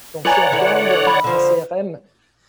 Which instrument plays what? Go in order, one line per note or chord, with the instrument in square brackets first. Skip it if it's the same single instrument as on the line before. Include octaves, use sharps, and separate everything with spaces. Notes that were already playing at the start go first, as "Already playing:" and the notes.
[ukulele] B4 G#5 A#5 [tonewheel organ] C#5 D5 F#5
[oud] D3 E4
[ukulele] B5
[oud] D3 F3